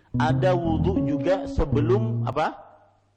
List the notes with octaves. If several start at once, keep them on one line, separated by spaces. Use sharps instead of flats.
B2
C3
E1
C#4
A#2